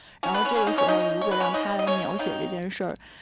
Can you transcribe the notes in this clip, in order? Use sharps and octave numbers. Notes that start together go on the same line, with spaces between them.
C#4 C#5
B3 B4
C#4 C#5
C#4 C#5
D#4 D#5
C#4 C#5
D#4 D#5
C#5
B4
C#4 C#5
D#4 D#5
D#5
C#4 C#5
D#3 D#4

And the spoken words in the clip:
然后这个时候如果让他来描写这件事儿